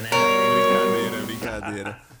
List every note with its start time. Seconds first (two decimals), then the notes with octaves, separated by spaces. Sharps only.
0.12 B2 G3 A#4 C#5